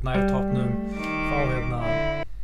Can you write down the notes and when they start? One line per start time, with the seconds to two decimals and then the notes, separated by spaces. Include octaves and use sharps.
0.15 G3
0.47 A3
0.95 D#3 D6
1.80 D3 E4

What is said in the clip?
nær toppnum fá hérna